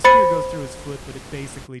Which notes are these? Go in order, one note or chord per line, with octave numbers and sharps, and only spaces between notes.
C5 B5 A6 C#7